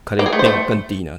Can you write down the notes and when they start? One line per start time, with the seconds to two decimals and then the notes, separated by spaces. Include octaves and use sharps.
0.19 A#3
0.26 G#4
0.33 A3
0.39 C5
0.46 A3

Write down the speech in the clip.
可以变更低呢？